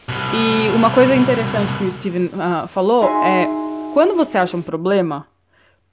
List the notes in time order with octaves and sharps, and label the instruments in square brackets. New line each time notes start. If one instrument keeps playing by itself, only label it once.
[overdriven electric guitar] C2 B2
[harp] D#4 F#4 G#4 E5 G#5 C6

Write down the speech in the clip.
e uma coisa interessante que o Steven uh, falou é: quando você acha um problema,